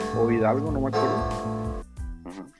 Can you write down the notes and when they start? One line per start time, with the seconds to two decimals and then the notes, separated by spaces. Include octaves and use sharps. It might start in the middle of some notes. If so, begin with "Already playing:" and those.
Already playing: G2 D3 A3
0.13 A2
0.40 A2
0.93 G2 D3 F3 A3 E4
1.45 A2